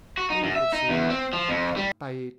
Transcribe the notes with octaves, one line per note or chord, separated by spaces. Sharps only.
F#4
D#4
F#2
E5
D#4
E2
C4
F3
F2
G3